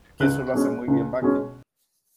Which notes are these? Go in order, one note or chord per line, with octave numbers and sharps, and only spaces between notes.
C#2 F#6
B2 G#3 C#4
C#2
B2 G#3 C#4